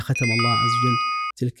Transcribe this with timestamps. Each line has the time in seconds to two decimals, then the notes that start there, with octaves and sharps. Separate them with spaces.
0.16 D#7
0.23 C7
0.31 C#7
0.39 D#6